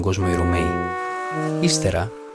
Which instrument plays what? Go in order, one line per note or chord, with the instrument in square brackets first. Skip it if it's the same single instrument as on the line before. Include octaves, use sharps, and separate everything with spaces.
[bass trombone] F2 [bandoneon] F#4
[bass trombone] D#3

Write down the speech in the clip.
κόσμο οι Ρωμαίοι. Ύστερα,